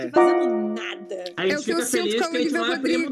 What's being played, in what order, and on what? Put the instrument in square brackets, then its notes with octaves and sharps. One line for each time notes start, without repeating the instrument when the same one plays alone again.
[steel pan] F4 D#5 F5 F#5 A#5 D6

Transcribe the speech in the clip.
aqui fazendo nada. A gente É o que eu fica sinto feliz com a é Olivia primo Rodrigo.